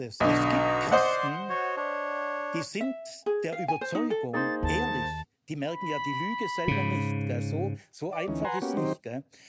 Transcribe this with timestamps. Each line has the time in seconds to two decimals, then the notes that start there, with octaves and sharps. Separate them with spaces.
0.20 B1 D3 D#4 F#4 A#5
0.92 C5 D5 D#5 F#5 C6
1.50 F#4 C#5
1.77 D4 C#5
2.81 E5
3.26 G#4
3.52 F5
3.68 G#5
3.81 C5
3.95 D#4
4.10 A4
4.34 A#3 D#4 G#4 C5 A6
4.63 D#2 A5
5.66 B5
6.68 G#2 C#3
8.13 D5
8.28 D2 E3 C#4 D#4
8.45 B4 F#5 G#5 A#5 C6
8.62 A#3 B3 C#4 F#4 G4
8.77 D#3 F#3 C4 D#4 G4 C5